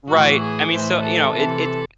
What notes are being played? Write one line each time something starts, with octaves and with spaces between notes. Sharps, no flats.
A2 E3 F#4
G#4
A2 E3 C5
A4
C3 E3 A4